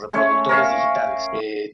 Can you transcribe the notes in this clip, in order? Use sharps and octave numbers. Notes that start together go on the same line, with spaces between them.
G#3 A3 C#4 C#5
A#4 C#5 E5 F5